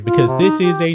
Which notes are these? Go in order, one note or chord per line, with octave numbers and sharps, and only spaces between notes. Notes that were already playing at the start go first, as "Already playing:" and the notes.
F4
C3
D#4
G4